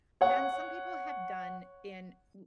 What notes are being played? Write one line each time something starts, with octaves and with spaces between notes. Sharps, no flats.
C#5 F#5